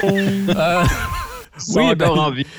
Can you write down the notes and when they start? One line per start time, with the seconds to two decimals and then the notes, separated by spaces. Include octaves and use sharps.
0.03 G3
0.76 C6